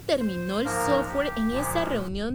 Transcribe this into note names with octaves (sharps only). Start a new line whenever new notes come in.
C5
G#2 F3 A#3 A#4
G4
A#2 F3 G#3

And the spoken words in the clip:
terminó el software en esa reunión